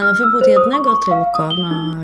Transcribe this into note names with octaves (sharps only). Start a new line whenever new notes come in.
F6
E6
C5
D#6
C#6
C#6
F5
D#6
G7
D#4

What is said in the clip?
ale wybór jednego tylko na